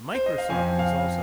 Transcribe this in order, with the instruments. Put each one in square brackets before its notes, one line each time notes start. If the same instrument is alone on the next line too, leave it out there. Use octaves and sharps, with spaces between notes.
[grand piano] C5
D#5
F5
F2 F3 G#5
F5